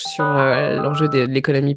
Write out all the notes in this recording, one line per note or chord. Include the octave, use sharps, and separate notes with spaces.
G5
C#5 G5 B5 D#6 F#6
A#5 C6 C#6 F6 F#6
D#5 D6
A4 G5 D#6 E6
D6 E6